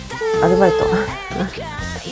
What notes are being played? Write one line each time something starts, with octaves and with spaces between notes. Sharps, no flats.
A4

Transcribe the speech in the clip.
アルバイト。